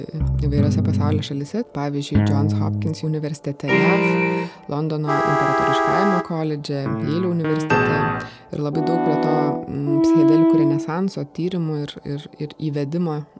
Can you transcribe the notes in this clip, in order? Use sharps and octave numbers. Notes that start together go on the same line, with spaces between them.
C2
G2 B2 G#3
G#2
F3 G3 E4 A#4 C5 D7
E4 G4 G#4
A2
D#3
A1 B2 G#4 A5 G6 E7
E3 B3 D4 F#4
E4